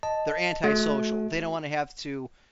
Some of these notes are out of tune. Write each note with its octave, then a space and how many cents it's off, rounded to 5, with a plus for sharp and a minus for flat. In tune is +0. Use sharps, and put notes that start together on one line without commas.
D#5 +0 A5 +0
A3 -30 F#4 -10